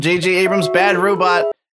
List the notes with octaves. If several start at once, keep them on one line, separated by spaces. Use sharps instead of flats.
C#5
E5
F#4
F4
A4
B5
G#4
E5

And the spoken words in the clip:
J.J. Abrams' Bad Robot